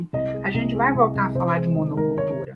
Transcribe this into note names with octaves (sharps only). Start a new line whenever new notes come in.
C2 D#5
G#3
C2
G#3
C2
C2
C3 C5
G#3
D#3
D#3 A#4
D#3 C#5